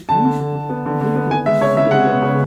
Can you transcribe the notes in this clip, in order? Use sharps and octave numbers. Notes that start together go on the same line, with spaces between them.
D3 A5
D3
D3
D3
B3
D3
D3
B3
B3 G#5
G#3 E5
C#3 C#5
C#3 E5
G#3 F#5
B3
C#3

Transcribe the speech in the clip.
Cristo, com tudo que ele diz ser, então